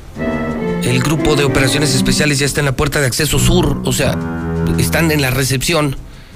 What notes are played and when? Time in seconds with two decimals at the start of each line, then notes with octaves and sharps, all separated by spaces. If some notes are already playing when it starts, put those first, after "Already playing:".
0.17 D#2 D3 B3 E5
0.55 F3 A4
1.15 C3 E3 A#3 E4 F4
1.46 A#2 D3 C#4 D#4 G4
1.87 F#3 G3 C4
3.31 B1
4.04 E2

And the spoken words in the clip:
el grupo de operaciones especiales ya está en la puerta de acceso sur, o sea, están en la recepción